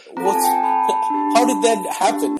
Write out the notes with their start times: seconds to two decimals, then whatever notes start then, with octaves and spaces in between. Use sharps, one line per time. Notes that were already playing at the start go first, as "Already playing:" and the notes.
0.17 C4 F4 A4 A#5
0.25 A5
0.35 G#5
0.43 G5 A5
0.63 A5 B5
1.10 D4 G4
2.04 D4 G4